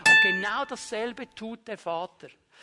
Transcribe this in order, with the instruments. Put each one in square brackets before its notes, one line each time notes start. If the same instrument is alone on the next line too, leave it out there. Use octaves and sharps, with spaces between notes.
[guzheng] A5